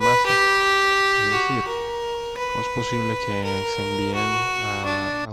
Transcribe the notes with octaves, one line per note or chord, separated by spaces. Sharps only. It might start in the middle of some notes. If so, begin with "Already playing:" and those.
Already playing: B4
G4
F#4
A#4
B4
A#4
F#4
D4